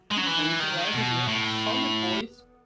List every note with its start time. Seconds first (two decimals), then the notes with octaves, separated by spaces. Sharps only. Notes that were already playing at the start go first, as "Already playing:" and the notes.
0.11 G#3
0.18 F#3
0.26 E3
0.60 D#3
0.94 B2
1.28 A2